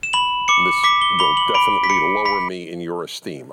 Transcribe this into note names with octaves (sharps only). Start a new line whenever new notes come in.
E7
B5 F#7
D6 C#7
D6 B6
G7
B5 G7
F#7
B5 D7
B6
B5 C#7
B5 B6